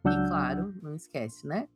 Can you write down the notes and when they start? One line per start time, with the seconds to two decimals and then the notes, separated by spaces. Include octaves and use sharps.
0.05 C#2 F#3 D4 F#5 E6 G6